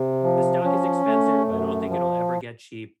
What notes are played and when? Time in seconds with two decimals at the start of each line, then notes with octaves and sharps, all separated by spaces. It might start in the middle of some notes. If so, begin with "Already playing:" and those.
Already playing: C3
0.24 F3
0.65 C#4
1.07 A3
1.48 F#2
1.90 F3